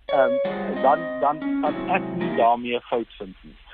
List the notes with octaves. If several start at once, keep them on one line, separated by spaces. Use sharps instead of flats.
C#5
G3 G#3 F4 G#4 C5 F#5
C4 D#5
C#4
C3 F#3 G#3 C4 E4 F#4
G#3 A#3 D#4 E4 G4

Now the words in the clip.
Ehm um, dan dan kan ek nie daarmee fout vind nie.